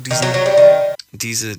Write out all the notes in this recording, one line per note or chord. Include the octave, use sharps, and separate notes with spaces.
D#3
F#3
F#3
G3
D#3